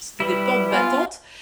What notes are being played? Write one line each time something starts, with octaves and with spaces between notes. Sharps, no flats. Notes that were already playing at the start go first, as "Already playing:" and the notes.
G3 E4 B4
B3 F4 G#5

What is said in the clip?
C'était des portes battantes,